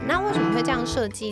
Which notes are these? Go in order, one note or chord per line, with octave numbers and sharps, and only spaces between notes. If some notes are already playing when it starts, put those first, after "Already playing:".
Already playing: C3
D3
E3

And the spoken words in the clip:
那为什么会这样设计？